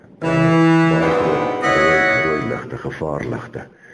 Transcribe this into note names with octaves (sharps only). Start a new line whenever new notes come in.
E3
G#2 B2 B3 C4 D4
E4 C#5 D#5 F#5